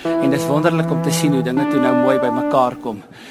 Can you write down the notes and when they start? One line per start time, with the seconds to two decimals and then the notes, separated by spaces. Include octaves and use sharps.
0.05 E3
1.57 D4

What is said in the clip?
en dit is wonderlik om te sien hoe dinge toe nou mooi bymekaar kom.